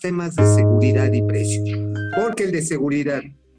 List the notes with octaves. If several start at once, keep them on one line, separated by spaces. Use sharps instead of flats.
G#2
G6
F5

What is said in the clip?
temas de seguridad y precio. Porque el de seguridad,